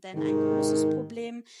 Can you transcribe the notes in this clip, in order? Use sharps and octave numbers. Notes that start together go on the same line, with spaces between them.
G#2 C3 D#3